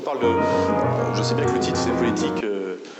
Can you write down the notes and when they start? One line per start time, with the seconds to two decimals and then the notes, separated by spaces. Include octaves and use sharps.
0.22 F#2 A#4
0.37 D3 G#3 B3 D#5
0.52 F#2
0.68 D3 G#3 B3 G#4
0.83 B2
0.98 A#3
1.14 B2
1.29 A#3
1.43 F2 F#4
1.59 F3 G#3 B3
1.74 F2
1.89 F3 G#3 B3
2.04 G#2
2.19 F#3 A#3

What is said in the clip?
parle de... je sais bien que le titre, c'est politique euh,